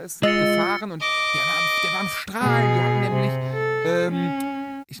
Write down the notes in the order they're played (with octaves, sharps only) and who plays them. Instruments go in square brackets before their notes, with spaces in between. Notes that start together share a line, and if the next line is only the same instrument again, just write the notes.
[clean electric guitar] G#3 [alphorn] F4 [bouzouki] D#5 [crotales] E6 A6 C#7
[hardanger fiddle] D#5 D6
[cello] B2 G#4
C3
A4
C#4